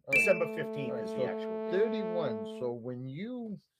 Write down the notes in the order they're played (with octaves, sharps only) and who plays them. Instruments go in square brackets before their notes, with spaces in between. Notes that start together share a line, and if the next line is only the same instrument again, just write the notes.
[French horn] A3 [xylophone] D7 E7